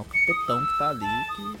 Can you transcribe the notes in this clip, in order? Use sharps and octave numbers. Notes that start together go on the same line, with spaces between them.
C#7
D#6
E6
A5
D#6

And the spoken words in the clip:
é o capetão que tá ali que,